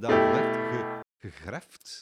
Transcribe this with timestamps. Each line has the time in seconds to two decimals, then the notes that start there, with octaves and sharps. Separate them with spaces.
0.09 B2 A3 E4 G4